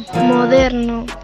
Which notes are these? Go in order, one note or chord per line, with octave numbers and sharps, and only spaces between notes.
D3 F3 A#3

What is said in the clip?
moderno